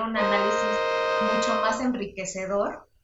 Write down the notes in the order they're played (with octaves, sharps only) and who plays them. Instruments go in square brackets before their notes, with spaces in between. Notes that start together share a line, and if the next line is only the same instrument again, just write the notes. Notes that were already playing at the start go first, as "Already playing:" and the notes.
[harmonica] A#4 C5 D#5